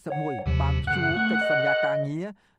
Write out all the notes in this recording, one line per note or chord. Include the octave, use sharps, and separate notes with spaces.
C#5 F#5
D#2 C3 F3
F#2 C#3 F#5
A3
D#5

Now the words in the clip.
71បានព្យួរកិច្ចសន្យាការងារ